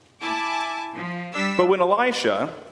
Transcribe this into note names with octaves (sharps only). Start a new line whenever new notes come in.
E4 G#5 A5 D6
F3
G3 D4 E6 B6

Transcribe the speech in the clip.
But when Elisha,